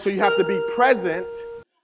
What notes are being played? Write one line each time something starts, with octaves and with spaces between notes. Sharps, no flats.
A#4 F6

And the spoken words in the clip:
So you have to be present